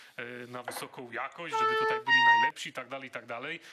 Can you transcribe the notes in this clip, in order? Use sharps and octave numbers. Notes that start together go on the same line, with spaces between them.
A4
A#5